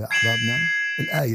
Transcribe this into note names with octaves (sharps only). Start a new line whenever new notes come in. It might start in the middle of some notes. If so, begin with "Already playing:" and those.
G#6 C7 D7 E7 F#7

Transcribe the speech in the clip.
يا أحبابنا؟ الآية